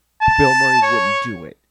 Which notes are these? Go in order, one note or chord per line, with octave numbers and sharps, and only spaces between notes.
A5
C#5